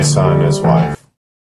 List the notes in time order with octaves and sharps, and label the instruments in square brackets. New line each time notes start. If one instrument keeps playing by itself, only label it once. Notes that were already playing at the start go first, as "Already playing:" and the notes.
Already playing: [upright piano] A#1 [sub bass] D3
[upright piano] G3
[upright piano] D2 [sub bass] E3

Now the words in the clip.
son as wife.